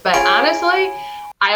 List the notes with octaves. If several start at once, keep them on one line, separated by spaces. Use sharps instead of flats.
C#4 F4 G#4 G#5 B5 D7